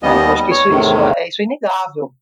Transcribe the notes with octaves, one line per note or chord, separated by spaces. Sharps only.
D#2 G3 B3 D#5
C#5
E2 A2 C3 D#3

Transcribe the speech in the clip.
Né? Então, acho que isso, isso, é, isso é inegável.